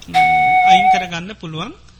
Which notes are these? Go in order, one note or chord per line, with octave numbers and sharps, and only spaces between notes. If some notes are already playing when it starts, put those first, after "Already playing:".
F#5